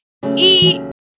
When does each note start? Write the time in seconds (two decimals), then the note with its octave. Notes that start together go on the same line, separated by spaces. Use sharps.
0.23 D#2 C#3 F#3 A3
0.62 D#2 C#3 E3 F#3 A3